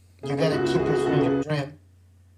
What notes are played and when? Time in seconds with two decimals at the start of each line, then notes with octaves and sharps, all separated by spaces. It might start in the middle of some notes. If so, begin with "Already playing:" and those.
0.23 C#3 G#4
0.38 G#4
0.51 C#2 F#4
0.65 F#4
0.79 C#2 G#4
0.87 F#4
0.93 G#4
1.06 C#3 F#4 A4
1.21 G#4 B4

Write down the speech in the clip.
you gotta keep pursuing your dream,